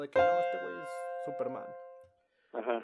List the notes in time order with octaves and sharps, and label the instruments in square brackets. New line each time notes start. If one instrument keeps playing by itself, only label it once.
[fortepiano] C5 F5